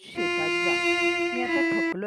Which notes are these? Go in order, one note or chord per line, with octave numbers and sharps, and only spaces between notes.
F4
E4